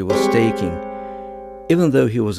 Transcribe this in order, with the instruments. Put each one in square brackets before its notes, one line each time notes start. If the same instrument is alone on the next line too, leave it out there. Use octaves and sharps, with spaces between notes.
[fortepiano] G3 G#3 C4 [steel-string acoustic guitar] G4 C#5 [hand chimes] C5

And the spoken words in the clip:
was taking. Even though he was